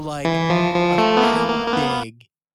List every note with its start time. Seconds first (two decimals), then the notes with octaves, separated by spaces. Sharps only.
0.25 E3
0.50 F3
0.74 F3
0.98 A3
1.17 B3
1.23 A#3
1.48 A#3
1.67 A#3
1.73 B3